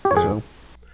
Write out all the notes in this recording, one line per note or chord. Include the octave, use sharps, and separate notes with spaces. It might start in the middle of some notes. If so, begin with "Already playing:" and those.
G4
C#5
G#4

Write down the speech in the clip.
Yeah. So